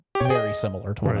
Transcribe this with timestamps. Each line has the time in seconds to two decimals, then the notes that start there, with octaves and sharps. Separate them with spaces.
0.15 G4
0.20 C#5
0.25 G5
0.30 G#4
0.35 D#5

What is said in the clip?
very similar to one Right.